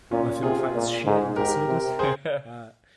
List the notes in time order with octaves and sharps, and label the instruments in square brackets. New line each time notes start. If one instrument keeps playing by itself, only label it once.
[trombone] A#2 [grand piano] C#4 F4
[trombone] C3 [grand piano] F4 G#4
[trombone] A#2
G#2
[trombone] G#2 [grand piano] G4 A#4
[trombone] C3
[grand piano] G#4 C5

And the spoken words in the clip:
aber für den Fall, dass Share interessiert ist. Äh,